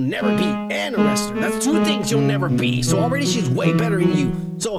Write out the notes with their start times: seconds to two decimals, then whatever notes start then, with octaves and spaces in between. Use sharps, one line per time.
0.21 G#3
0.97 G#3
1.35 A3
1.73 G#3
2.11 C#3
2.49 B2
2.87 E3
3.25 F#3
3.63 E3
4.01 F#3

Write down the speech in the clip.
never be. And a wrestler. That's two things you'll never be. So already she's way better than you. So